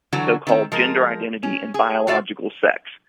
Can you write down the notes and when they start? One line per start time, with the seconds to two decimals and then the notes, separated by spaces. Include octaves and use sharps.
0.13 D3 E3 F#3 F#4
0.47 D#3 C4
0.72 F3 G#3 A#4
1.43 C#4
1.74 G#4
2.07 A2 F4 F#4 D5 E5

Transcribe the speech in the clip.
so-called gender identity and biological sex.